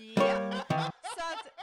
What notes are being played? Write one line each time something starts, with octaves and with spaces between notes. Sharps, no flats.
G3 A#3 C#5
D#3 E3